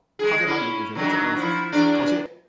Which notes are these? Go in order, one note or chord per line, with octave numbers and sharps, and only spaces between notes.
G#3 G#4
C#4 E4
D#3 F#3 D4
F3 E4
E2 D4